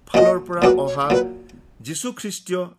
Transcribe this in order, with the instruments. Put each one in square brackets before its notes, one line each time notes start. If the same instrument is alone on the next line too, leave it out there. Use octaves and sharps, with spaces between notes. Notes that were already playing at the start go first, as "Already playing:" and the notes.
[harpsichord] A#2 F#3 C#4 F#4 [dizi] D#5
[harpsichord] A#2 F#3 C#4 F#4 [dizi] B4
[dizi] C#5
[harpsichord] A#2 F#3 [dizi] B4